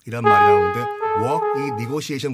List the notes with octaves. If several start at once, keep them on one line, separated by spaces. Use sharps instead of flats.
G#4
A4
G#4